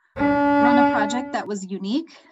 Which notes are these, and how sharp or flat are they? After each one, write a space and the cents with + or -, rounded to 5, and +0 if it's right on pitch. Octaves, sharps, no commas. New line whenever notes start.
D4 -45